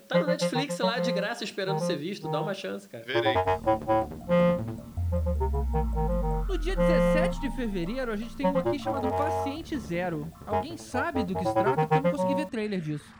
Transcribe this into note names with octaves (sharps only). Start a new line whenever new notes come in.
F3
F3
F3
D#3
F3
F#3
F3
D#3
F3
D#3
A#2
A2
F#2
F#2
A2
A2
F3
F3
F3
C3
C#3
D#3
D#3
F3
D#3
F3
F#3
F3
A#2
A2
F#2
F2
F#2
F#2
F#2
F2
F#2
A2
A2
C3
D#3
D#3
F3
F#3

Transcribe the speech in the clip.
Tá no Netflix lá de graça esperando ser visto. Dá uma chance, cara. Verei. No dia 17 de fevereiro, a gente tem um aqui chamado Paciente Zero. Alguém sabe do que se trata? Porque eu não consegui ver trailer disso.